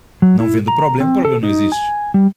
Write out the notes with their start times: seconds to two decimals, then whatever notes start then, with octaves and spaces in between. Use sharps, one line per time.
0.22 F#3
0.40 E4
0.68 A#5
1.00 C4
1.25 A4
1.43 D#4
1.72 G#5
2.14 G3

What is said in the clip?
não vendo o problema, o problema não existe.